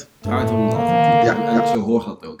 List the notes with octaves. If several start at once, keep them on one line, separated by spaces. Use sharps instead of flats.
G2 A3
A2
A#2
D3 A#3
F3
D#3
D3
A#3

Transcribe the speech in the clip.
Het draait om de atletiek. Ja, en en ja. zo hoort dat ook.